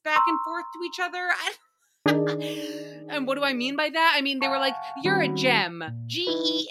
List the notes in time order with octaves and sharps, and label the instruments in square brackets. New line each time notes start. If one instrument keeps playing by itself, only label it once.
[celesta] A#5 C6 C#6 E6
[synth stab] D#3 D4 D#4 G#4 D5
[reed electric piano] F5 F#5 G#5 A5 C#6
D#3 G3 C4 C#4 F#4 B5
A#2
D#4 E4 B4